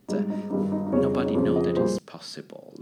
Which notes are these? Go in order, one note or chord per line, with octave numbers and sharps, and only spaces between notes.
G#2 G3 D#4
D#4
G2 D#3 G3 D#4
D#4
D#4
F2 C#3 G3 C#4
D#4
C#4
D#4
F2 C#3 F3 F4
D#5
A#2 G3 C5